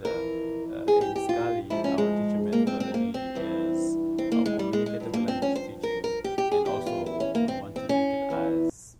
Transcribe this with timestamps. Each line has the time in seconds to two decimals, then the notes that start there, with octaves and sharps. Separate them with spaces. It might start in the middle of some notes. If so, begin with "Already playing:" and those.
0.05 F2 E3 A#4
0.88 G#4
1.01 G4
1.16 G4
1.29 F4
1.70 G#2 F3 E4
1.84 C#4
1.98 G#3
2.53 A#3
2.67 C4
2.80 C4
2.94 A#3
3.14 C4
3.35 G2 E3
4.18 C4
4.32 A#3
4.46 G#3
4.59 G3
4.73 G#3
4.86 G#3
5.00 G2 F3
5.14 A#3
5.28 C4
5.42 C#4
5.56 C5
5.83 A#4
6.04 A#4
6.24 G4
6.38 G4
6.51 G#4
6.65 E2 E3 G4
6.86 F4
7.06 E4
7.20 C#4
7.35 A#3
7.48 C4
7.76 C4
7.89 C#4
8.30 E2 E3